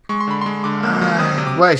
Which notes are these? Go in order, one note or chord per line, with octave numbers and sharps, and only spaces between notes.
G#3 C#6
C6
D3 B5
G#3 C6
D3 D6
A#3
F#3
C4 D#6
C3
D6